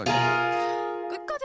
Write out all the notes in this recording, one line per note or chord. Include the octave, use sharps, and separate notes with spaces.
F4 G#4 A#4